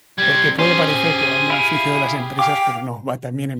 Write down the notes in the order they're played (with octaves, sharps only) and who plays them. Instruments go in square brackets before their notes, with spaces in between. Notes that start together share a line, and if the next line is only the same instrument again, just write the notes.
[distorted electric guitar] G3 C4 [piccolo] G#6
[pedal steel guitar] C#4 C5 [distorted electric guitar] G4 G#4 [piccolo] D#7
[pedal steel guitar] E4 F5
[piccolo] F5 [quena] G5 [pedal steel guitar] D6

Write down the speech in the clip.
porque puede parecer que va en beneficio de las empresas, pero no, va también en